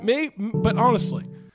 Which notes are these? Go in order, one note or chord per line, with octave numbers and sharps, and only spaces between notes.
B2 D3 D#3 F#3 A4